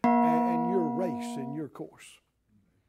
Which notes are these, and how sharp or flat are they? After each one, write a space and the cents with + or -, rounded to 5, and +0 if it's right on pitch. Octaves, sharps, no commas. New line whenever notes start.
A#3 +30 F#5 -40 B5 -40